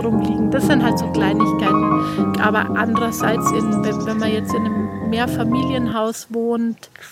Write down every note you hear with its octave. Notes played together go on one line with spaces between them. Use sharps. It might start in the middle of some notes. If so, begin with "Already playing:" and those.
Already playing: F1 G#5
D#2 D#3 G3
F1
D#2 D#3 G3
F2 A#5
D#3 G#3
F2 C#6
D#3 G#3 D#6
C#6
C6
G#1 C#6
G2 G3
G#1
G2 G3
D#2 C#6
C#3 F3 G#3 D#6
D#6
D#2 C#6
C#3 F3 G#3
G#1
G2 G3
G#1 C6
G2 G3
F2
C3 D#3
F2 C6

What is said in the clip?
rumliegen. Das sind halt so Kleinigkeiten. Aber andererseits, in, wenn man jetzt in einem Mehrfamilienhaus wohnt,